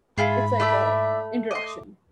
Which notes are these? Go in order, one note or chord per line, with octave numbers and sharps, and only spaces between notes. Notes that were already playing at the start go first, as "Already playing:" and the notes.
G#2 E4 F4 G#4 B5
A3 E4 D5 E5
D#5 C6 D6